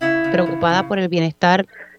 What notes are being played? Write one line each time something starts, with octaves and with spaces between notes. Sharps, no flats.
C#3 E4
C#3
C#3
C#3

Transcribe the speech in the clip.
preocupada por el bienestar